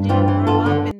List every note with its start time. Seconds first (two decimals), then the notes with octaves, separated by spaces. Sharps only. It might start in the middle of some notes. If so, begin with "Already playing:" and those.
Already playing: G2
0.09 E3 G3 C4 F4
0.28 E3
0.47 B3 F4 A4
0.66 D3